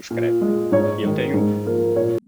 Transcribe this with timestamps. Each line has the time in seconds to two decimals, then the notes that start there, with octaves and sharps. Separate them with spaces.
0.11 A#2
0.41 G#3
0.72 G#2 C#5
1.03 D#3 G#3
1.34 G#2
1.65 F3 A#3
1.96 A#2 C#5